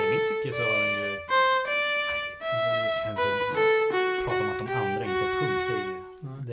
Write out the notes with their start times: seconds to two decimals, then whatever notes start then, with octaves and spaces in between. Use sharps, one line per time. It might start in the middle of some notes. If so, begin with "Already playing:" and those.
Already playing: A4
0.54 D5
1.30 C5
1.67 D5
2.42 E5
3.17 B4
3.56 A4
3.92 F#4
4.30 F#4
4.68 G4
5.05 F#4